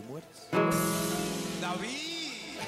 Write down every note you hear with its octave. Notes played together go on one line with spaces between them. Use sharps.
E3 F#3 G#3